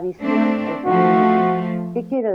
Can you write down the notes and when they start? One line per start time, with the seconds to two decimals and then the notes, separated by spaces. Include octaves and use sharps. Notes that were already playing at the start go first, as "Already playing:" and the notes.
0.20 A3 C4 D4
0.86 F3 A3 F#4